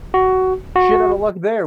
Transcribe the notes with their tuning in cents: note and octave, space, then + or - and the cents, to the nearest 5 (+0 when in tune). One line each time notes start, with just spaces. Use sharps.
F#4 +15
F#4 -15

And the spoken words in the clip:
Shit out of luck there.